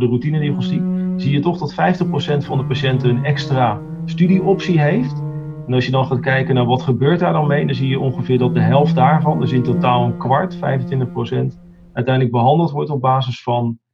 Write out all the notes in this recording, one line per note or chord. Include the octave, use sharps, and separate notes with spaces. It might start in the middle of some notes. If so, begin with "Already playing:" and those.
F#3
F3
D3
C#3
D#3
E3
D#3
D3
D#3
E3
F3
F3
E3
E3
D#3
F3
F3